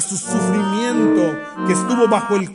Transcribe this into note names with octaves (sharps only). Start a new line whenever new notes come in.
A2 F#3 A#3 D4
D#4
D#3 A3 D4 D#4
F#3 A#3 C4 D#4
A#3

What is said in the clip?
su sufrimiento que estuvo bajo el